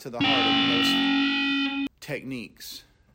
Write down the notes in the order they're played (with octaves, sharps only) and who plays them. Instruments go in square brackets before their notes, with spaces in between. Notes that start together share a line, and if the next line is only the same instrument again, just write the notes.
[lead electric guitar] C#4 G5